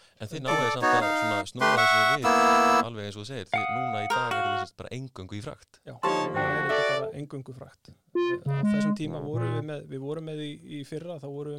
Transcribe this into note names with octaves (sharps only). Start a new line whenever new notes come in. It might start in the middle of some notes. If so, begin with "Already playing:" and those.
A4 D5 D6
B3 D#4 F#4 C#5
D#4 F5
A3 G4 B4 C6
E5 F#5 C#6
A#3 B3 E4 E6
F5 F#5 D#6
A#4 C5 D#5
F#4 F5
D2 F3 A#3 D#4 G4 C#5 A5 C6
D4 F#4 C5 G5
A4 D5 E5
F4
C#3
G#3
E1
A#2